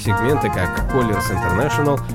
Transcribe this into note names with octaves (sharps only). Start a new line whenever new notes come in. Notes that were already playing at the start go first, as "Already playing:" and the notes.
A#3 A#4 A#5
G#4 G#5
F4
A#4 A#5
A#3 C5 C6
C5 C6
F4
G#5
A#4 A#5
G#5
A#3 A#4 A#5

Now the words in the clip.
сегмента, как Colliers International,